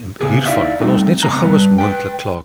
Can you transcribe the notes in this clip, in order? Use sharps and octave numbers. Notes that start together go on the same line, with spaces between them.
C#3 B3 G4 G#4
D#4 E4 D5 E5 F5
G3 A3 C4 D#4
C#3 G#3 B3 C4 A#5
G3 B4
B4 G5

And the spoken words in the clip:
hiervan wil ons net so gou as moontlik klaar